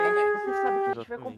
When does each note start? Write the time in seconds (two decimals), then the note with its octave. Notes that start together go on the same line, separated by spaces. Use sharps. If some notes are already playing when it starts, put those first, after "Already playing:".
Already playing: G#4
0.43 G4